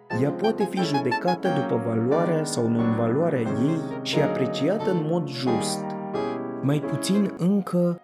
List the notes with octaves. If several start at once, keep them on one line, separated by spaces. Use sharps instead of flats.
C#3 F3 G#3 C4 A5
G5
G#5
G#3 C#4 E4 A4 G5
G#5
A5
G#5
F#3 A#3 C#4 G5
D#3 G#3 B3 D4 D5
A2 F#3 B3 D4 C#5
C3 D#3 G#3 C#4 C5
C5
A#4
D3 F#3 A#3 D#4 G#4 A#4
D3 F3 A3 A4
D#3 G3 A#3 G#4
B2 G#3 C#4 E4 G4 G#4
G#3 C#4 E4 G#4
C5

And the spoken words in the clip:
ea poate fi judecată după valoarea sau non-valoarea ei și apreciată în mod just– mai puțin încă,